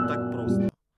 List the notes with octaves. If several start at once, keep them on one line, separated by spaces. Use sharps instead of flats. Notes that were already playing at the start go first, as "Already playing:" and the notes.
Already playing: A#2 F#3 E6 F#6
A#2 G3